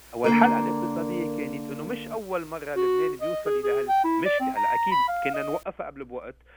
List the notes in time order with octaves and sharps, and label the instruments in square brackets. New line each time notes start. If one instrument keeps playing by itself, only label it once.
[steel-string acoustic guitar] D3 A#3 A#4
[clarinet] F#4
D#5
G#4
G#4
G5
E4
D5
C4
A#5
B5
F5
D#5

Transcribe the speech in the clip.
والحلقة الاقتصادية كانت أنه مش أول مرة لبنان بيوصل إلى هالمشكلة. هلأ أكيد كنا نوقفها قبل بوقت